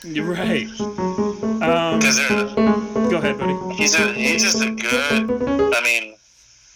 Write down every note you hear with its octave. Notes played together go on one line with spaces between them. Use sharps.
G#3
A3
G#3
F#3
G#3
A3
B3
A3
G#3
A3
G#3
A3
B3
G#3
F#3
F#3
G#3
G#3
A3
B3
A3
A3
B3
A3
B3
B3
C#4
G#4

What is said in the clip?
You're right. Um, go ahead, buddy. he's a he's just a good. I mean,